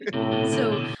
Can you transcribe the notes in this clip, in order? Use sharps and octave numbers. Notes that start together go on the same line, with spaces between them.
A2 C3
B2 D3
B2 D3
B2 D3